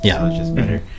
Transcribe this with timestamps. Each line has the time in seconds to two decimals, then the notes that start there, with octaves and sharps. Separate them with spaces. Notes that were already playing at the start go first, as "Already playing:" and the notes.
Already playing: E5
0.18 E3
0.53 A2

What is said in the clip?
Yeah. So it's just better.